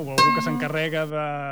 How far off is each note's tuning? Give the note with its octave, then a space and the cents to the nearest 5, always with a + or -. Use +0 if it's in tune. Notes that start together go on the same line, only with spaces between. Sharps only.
C5 +45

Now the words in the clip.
o algú que uh -huh. s'encarrega de,